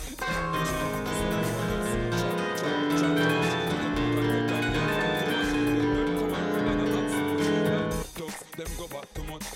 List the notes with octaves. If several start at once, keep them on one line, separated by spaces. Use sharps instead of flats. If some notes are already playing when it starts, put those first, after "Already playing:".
C5
E2 C#5
C3 D#3 D#5
G#2
E3 G#3 B3
A#2 E5
F3 G#3
A#2
F3 G#3 B3
F#2 D#5
D3 G3 B3
E2 E5
F#5
B2 G3 G5
G#5
F2 A5
D3 F#3 A3
A#2
G3 A#3
F#2 G#5
F#5
D#3 G#3 B3 G#5
A5
F2 A5
G#5
D3 F#3 G5
G#5
A#2 G#5
G3 B3
F2
D3 F3 G#3
B2
F#3 A3
G2 F#5
E3 G#3
A2